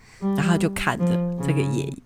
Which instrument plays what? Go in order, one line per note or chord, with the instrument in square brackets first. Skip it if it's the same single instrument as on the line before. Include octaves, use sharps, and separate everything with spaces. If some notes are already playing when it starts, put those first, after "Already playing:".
[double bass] G3
F3
C#3